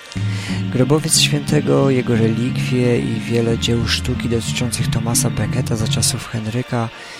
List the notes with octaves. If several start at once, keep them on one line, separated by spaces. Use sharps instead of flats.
G#2 F#3 C#4
G#2 F#3 C#4
C#3 G#3 D4
C#3 G#3 D4
A2 F#3 A3 D4
A2 F#3 A3 D4
C#3 G#3 B3 D4
C#3 G#3 B3 D4
D3 G#3 C#4
D3 G#3 C#4
E2 D3 F#3 C#4
E2 D3 F#3 C#4
F#2 D3 A3
F#2 D3 A3
C#3 E3 B3 D4
C#3 E3 B3 D4
F#2 C#3 E3
F#2 C#3 E3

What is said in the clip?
Grobowiec świętego, jego relikwie i wiele dzieł sztuki dotyczących Thomasa Becketa za czasów Henryka